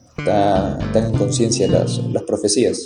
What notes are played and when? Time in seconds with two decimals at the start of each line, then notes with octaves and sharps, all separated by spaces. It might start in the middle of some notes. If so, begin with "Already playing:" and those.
0.18 D3
0.55 C#2
0.80 G1 G2 D3 A3
1.13 B2 D3 D4
1.38 C3
1.69 A#2 C#3 F3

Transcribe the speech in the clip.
tan, tan en conciencia las, las O profecías.